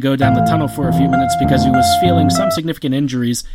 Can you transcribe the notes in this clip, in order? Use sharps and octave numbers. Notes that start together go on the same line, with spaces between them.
A1 A2 E3 F5
F1 F2 C3 E3
F5
F2 D3 A3 D4
F5
G2 F3 C4
E5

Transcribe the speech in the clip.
go down the tunnel for a few minutes because he was feeling some significant injuries,